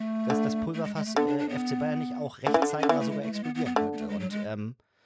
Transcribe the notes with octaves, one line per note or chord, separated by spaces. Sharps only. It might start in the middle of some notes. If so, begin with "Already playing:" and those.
Already playing: A3
D3
A3
G#3
G#3
A3
D3 B3
D4
D4
B3
D3 A3
E3 C#4
D3
D4
D3 C#4
E3 B3
A3
G#3
A3
G#3
B3
B3
B3
D3 A3
B3
A3
G#3
F#3
G#3